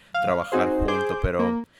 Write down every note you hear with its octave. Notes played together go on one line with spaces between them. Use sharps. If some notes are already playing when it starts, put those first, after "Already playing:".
F5
C4 D#4 F#4 G#4 C5
G#4 C5 D6 G6
A#3